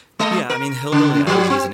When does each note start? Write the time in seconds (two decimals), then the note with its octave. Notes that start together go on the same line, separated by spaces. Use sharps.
0.19 G#3 D#5
0.50 A#4
0.92 C#3
1.27 F3 G3
1.50 C4